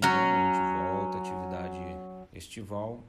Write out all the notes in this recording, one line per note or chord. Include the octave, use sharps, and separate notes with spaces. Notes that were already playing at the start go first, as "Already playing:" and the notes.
F#3 C#4